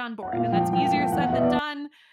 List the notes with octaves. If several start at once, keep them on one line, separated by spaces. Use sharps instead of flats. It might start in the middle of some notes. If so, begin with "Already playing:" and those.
F#5
A#2 F5
F3 G5
F3 G5
G5
A3
G5
E2 F#5
F#5
B2 E5
D5